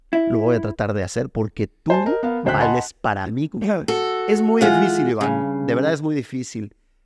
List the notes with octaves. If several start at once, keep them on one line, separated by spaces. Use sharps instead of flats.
E4
C5 G#5 A5
A#4 D#5
B3 A#4 F5
F#1 D2 C5 G5 F#6 B6
D#5 F#5 G#5 A5 B5 C6
F#4 A4
E3 G#3 F4 F#5
G2 C#3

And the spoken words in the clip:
lo voy a tratar de hacer porque tú vales para mí. Es muy difícil, Iván. De verdad es muy difícil.